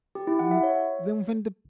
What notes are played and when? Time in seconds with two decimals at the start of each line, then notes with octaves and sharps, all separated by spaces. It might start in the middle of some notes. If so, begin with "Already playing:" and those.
0.15 G4
0.27 E4
0.39 F#5
0.51 E5
0.63 C#5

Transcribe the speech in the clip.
δεν μου φαίνεται